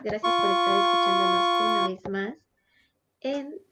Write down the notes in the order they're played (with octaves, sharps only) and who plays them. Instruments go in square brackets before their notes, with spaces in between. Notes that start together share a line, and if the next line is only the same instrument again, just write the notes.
[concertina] F4 C#6